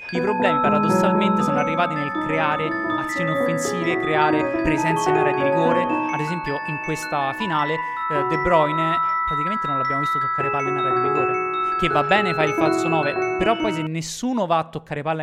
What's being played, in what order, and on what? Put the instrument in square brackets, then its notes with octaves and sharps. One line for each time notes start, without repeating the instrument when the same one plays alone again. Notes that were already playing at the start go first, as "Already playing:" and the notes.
Already playing: [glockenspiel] D#7
G#6
[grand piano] B3
[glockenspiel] A5
[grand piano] B3
[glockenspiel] E6
[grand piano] G#3 [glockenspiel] D#7
[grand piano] E3 [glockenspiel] G#6
[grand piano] F#3
[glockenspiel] A5
[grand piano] G#3
[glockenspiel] E6
[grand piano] B3 [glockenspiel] D#6
[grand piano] C#4
[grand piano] B3 [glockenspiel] C#7
[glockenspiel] D#6
A6
[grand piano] D#4 [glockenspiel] D#6
[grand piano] C#4 [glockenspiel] C#7
[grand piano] D#4
[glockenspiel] D#6
[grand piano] E4
[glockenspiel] A6
[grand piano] E4
[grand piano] D#4 [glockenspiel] D#6
[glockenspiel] B6
[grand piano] C#4
[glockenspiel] D#6
[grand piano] C#4
B3
[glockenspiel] G#6
[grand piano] G#4 [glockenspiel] D#6
[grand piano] E4 [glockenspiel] B6
[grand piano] F#4
[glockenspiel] D#6
[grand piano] F#4
[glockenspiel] G#6
[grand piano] D#4
[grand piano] C#4 [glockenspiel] D#7
[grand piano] E4
[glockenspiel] G#6
[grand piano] D#4
[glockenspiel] A5
[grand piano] G#4
[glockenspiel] C#6
[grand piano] F#4
[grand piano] G#4 [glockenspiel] D#7
[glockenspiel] G#6
[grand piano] C#4
[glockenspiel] A5
[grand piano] B3
[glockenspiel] C#6
[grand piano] D#4 [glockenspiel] E7
[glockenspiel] C#7
F#6
A6
E7
C#7
F#6
A6
B5
B6
B5
E6
[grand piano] F#4 [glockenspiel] B5
[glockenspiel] B6
B5
E6
E6
B6
E6
G#6
E6
B6
E6
G#6
[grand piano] G#4 [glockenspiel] E7
[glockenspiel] C#7
[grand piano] F#4
[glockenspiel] E6
[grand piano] F#4
[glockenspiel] G#6
[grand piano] G#4
[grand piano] F#4 [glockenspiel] E7
[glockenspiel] C#7
E6
G#6
[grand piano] G#4 [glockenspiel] F#6
[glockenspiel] E7
[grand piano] G#4
[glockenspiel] F#6
[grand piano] G#4
[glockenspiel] C#7
[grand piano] E4
[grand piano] F#4 [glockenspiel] F#6
[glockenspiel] E7
[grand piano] G#4
[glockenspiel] F#6
[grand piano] F#4
[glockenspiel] C#7
[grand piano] E4 [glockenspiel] F#7
[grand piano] D#4 [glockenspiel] C#7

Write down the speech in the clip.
I problemi paradossalmente sono arrivati nel creare azioni offensive, creare presenza in area di rigore, ad esempio in questa finale eh, De Bruyne praticamente non l'abbiamo visto toccare palla in area di rigore. Che va bene, fa il falso 9, però poi se nessuno va a toccare palla